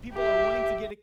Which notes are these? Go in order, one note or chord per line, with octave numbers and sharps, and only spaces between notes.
G4 E5